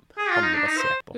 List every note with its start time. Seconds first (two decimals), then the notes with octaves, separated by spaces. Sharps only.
0.17 G#4
0.30 F4
0.42 D#4
0.54 D4
0.66 D#4
0.77 C5